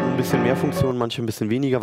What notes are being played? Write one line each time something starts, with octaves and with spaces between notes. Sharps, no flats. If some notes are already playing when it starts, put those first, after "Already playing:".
Already playing: A1 G2 D3 F3 C#5
A1 G2 D3 F3
C#5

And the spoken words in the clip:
halt ein bisschen mehr Funktionen, manche ein bisschen weniger.